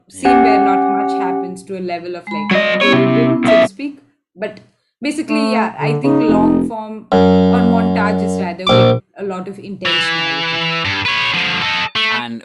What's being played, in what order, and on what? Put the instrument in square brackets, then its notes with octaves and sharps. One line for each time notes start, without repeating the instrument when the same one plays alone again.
[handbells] C#4 G4 F#5
[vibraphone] G#3 B5
[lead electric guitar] F#3 D#5 [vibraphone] D5
[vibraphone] B3 C#4 E4 [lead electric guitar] C#5
[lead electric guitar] C3
B1 E5
[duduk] A3
D3
[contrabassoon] C#3 [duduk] D#4
[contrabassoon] F1
[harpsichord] F#2
A#1 D6
[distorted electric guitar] E3
G2
B4 C#5
D3 F3
A4 D#5
A3